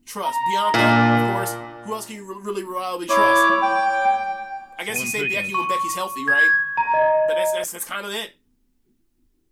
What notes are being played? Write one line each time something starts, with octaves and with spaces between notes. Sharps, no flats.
A#5
A#2 D4
E4 C#5 D6
G5
D#7
D#7
C#6
G#6
A#5
D#5